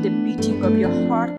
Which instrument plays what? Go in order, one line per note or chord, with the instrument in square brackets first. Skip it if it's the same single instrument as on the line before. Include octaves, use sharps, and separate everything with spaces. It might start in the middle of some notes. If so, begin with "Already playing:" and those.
Already playing: [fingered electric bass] E3 A3 D4 [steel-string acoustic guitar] B3
[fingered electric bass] G2 [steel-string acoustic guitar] A3
[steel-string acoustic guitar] B3
A3
[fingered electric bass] F3 C4 [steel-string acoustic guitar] D4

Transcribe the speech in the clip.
the beating of your heart